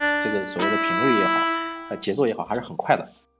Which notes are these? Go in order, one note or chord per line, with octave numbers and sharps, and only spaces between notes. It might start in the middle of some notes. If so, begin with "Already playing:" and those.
Already playing: D4
E4